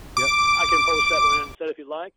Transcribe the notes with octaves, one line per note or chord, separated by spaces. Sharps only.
D6